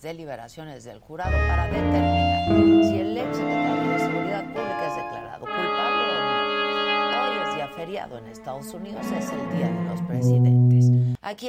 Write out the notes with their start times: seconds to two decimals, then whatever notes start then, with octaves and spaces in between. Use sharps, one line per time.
1.25 D1 G#4 D#5
1.71 F2 A#3 D4
2.01 F5
2.47 G2 G#3 E4
3.19 D3 E3 A3 C4 F5
4.56 F4 D5 G#5
5.47 G#3 C#4 D4 G#4
8.01 A3
8.93 F#3 G#3 A3 B3 C#4
9.42 A2 E3 F3 A#3
10.12 B2